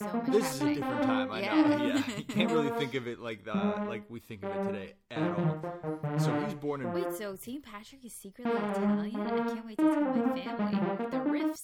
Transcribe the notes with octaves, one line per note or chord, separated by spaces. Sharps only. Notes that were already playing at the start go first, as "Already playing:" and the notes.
G#3
A#3
C4
C4
D4
C4
D4
C4
D#4
D4
G#3
A#3
G3
G#3
G3
D#3
F3
F3
D#3
F3
D#3
D3
D#3
D3
F3
A#3
G#3
G3
G#3
G#3
A#3
D#4
D4
C4
A#3
C4
A#3
G#3
G3
F3
G3
A#3
C4
D4
D#4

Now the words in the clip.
so much. This happening. is a different time. I Yeah. know. Yeah, you can't really think of it like uh, like we think of it today at all. So he's born in. Wait, so St. Patrick is secretly Italian? I can't wait to tell my family what the rifts